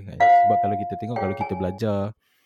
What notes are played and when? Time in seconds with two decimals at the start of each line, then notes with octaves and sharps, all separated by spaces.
0.20 F4 C5 F5
1.16 F4 G#4 C#5 G5
1.41 G#5